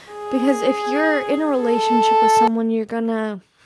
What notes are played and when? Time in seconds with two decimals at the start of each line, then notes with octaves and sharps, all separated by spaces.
0.12 G#4
1.60 A4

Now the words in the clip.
because if you're in a relationship with someone, you're gonna